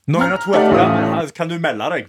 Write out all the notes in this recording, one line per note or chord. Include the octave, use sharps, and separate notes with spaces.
A#5 F6
A3 D#4 G4 D5 F#5 A5
A1 A3 C#4 F4 D#6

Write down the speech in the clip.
Noen har to hetter. Ja, men kan du melde deg?